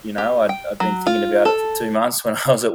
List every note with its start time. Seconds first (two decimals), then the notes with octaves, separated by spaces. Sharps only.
0.18 G4
0.49 G5
0.80 F#3
1.07 F4
1.45 A4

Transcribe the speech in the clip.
You know, I'd I'd been thinking about it for two months when I was at